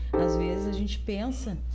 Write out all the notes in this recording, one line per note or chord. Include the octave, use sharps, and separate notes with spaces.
D#4 G4 A4 C5